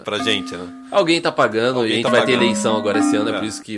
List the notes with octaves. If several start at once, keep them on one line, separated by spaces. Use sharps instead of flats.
C4
A#3
G#3
A#3
D4
C4